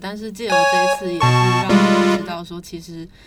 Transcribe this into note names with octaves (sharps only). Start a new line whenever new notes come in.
C#5 G#5
B2 A5 C#6
G3 G#3 F4